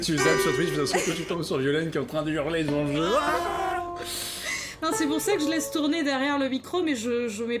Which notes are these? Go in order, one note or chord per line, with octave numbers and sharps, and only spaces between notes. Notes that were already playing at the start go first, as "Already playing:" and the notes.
F#4 G4 B5
D4
F4
A4
C#5